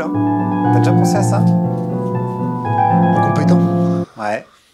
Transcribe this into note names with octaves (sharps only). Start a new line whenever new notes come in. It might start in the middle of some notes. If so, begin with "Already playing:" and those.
Already playing: F#3 B3 D4
A2 G#5
A5
F#3 B3 D4 A5
G#5
A#2 F#5
F3 A3 F#5
G5
A#2 A5
F3 A3
B2
F#3 B3
B2 A5
F#3 B3
A2 G#5
G5
F3 A3 C#4 A5
G#5
A2 D5
F3 A3 C#4
F3